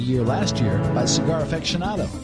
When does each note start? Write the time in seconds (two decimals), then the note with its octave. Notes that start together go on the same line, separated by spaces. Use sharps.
0.20 A2 C#3 E3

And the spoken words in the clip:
year last year by Cigar Aficionado.